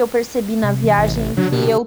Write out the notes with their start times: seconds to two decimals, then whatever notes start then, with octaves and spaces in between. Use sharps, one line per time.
0.64 C3
0.84 E3
0.99 A1
1.37 C#3 F#3 D4
1.52 B2 G4